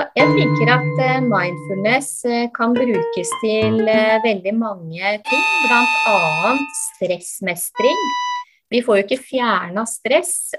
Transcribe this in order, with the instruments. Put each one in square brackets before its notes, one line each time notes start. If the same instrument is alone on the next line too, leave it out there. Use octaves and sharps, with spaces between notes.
[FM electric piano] D3 D#3 B4 C6 C7
[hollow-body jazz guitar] B4
A#4
C6
A2
G#4
A#3
A5
[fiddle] A5 D#6
[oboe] B5